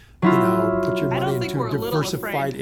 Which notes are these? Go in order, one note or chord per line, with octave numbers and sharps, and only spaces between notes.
F#3 E4 F4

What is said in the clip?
you know, put your money into a a diversified afraid.